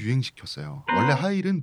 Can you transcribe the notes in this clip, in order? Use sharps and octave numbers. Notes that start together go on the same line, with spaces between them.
B3 C#4 B4 C5 A#5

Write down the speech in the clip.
유행시켰어요. 원래 하이힐은